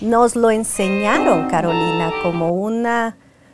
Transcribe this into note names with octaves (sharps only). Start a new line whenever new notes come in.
C5 D#5
C4 D4 D#4 F#4
A4 A5 A#5
G4